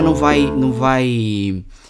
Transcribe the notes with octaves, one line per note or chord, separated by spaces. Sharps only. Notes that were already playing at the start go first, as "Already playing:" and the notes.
Already playing: D2
A3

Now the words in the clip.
não vai, não vai